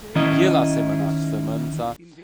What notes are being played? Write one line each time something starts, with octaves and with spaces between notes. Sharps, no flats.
D#3 C#4 E4 D#5